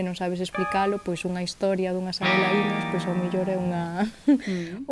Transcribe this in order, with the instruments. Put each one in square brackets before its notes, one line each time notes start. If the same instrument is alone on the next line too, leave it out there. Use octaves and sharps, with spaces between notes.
[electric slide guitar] D5 [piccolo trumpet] G#5 [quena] D#6
[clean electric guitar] E3 F#3 G3 A#3 D#4 G4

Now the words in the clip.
e non sabes explicalo, pois unha historia dunhas abelaiñas, pois ao mellor é unha, mm.